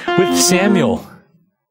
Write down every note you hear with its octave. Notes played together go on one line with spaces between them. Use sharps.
F4
C4
F#3
A#3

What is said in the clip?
with Samuel.